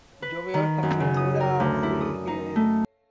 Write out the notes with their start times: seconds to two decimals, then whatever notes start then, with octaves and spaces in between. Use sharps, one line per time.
0.22 B4
0.54 D#3
0.83 F#2
1.00 C#3
1.17 D#6
1.40 A#4
1.60 D2
1.83 E4
2.01 D#6
2.27 D#4
2.56 A3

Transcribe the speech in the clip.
yo veo estas criaturas así que,